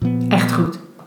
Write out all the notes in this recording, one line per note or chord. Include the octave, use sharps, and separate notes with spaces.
A#2 F3 B3